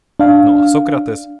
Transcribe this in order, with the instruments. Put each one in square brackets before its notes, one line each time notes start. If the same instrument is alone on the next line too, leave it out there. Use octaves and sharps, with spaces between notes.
[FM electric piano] D4 F5